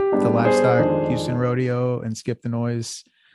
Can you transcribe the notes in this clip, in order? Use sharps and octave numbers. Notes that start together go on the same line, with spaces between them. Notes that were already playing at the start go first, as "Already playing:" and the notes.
Already playing: G4
G#2 G3 B3 D4
G#4 C5
F2 D#3 G#3 D4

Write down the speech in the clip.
the livestock Houston rodeo and skip the noise